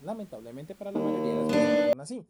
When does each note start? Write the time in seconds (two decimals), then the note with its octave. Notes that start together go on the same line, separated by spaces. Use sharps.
0.95 D#2
1.49 B3 D4